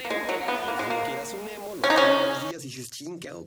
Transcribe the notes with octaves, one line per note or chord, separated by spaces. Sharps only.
A#3
G#3
F#3
B3
A#3
G#3
A#3
C#4
D#4
C#4